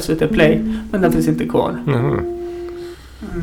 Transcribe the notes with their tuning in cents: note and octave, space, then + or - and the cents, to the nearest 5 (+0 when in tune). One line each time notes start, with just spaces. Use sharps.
A3 +0
B3 -40
F4 -5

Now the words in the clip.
SVT Play. Men den finns inte kvar. Mhm.